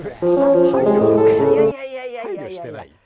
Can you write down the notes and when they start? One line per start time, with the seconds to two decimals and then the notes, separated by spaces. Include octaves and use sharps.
0.22 F3
0.36 C#4
0.54 F3
0.73 C3
0.86 G#3
1.00 A2
1.17 A4
1.39 C#3
1.57 A3